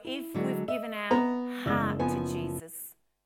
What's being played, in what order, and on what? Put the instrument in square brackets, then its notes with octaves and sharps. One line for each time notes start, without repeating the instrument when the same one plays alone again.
[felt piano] E4
[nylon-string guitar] D3 F#3 G#3
[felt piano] D#5 [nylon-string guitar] E5
[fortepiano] B3 A#5
[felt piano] F#1 E6 A#6 [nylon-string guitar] E2 G#3 D5
[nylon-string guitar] F3 [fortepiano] B3 G#5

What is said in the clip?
if we've given our heart to Jesus,